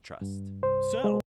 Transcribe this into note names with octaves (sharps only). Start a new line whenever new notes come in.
G2
C2 C5
G#3